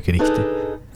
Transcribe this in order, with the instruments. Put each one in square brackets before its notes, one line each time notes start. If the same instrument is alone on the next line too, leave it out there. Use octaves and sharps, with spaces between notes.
[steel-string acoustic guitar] D4 D#4 G#4 A4 B4 D#5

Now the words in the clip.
ikke riktig.